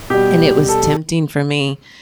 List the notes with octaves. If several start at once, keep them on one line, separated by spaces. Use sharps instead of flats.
B2 G3 G4
A4